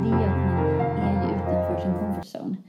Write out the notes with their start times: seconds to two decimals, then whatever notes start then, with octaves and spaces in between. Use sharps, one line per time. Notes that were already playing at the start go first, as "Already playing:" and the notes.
Already playing: F2 C3 G4
0.12 F2
0.35 C3
0.57 D#3 A#4
0.79 F2 F5
1.01 F2 F5
1.24 F2
1.46 F3 D#5
1.69 F3
1.91 F3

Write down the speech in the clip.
Det är ju att man är ju utanför sin comfort zone.